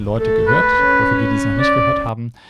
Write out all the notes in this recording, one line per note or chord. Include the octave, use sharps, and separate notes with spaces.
A3 A4
B4
C#4
D5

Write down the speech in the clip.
Leute gehört, aber für die, die es noch nicht gehört haben,